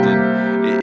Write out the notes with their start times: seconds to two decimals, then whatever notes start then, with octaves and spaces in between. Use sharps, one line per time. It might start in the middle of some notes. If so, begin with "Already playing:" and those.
Already playing: C3 G3 A#3 G4